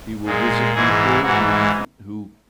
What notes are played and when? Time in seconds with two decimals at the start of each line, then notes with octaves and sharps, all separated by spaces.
0.25 A#2 G#3
0.73 G#2 E3 G#3 G#4
1.22 G#2 E3 G#3 F#4